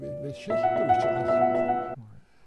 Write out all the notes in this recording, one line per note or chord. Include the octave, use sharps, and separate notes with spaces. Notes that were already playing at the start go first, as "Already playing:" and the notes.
Already playing: D5
E5
F#5
E5
F#5
E5
F#5
E5
F#5
E5
F#5